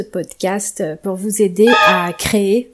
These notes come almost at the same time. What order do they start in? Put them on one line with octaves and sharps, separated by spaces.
G#5 A5 D#5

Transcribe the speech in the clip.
podcast pour vous aider à créer,